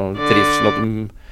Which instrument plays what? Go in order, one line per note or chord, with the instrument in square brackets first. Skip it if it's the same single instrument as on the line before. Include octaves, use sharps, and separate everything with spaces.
[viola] D3 D5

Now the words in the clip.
trivsel. at de,